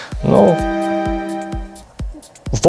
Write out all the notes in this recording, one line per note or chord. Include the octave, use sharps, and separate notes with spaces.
G3 E4 D#5 G5